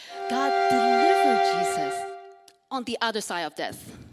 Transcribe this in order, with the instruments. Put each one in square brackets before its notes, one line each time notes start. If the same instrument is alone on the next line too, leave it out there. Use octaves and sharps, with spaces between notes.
[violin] G4 F5